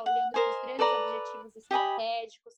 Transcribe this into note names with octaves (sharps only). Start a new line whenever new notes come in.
F#5
A#4 C5 D#5 G#5
A4 B4 D5 A#5
G4 D#5 G#5 B5